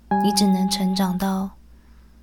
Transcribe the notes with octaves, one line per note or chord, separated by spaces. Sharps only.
G3 G#5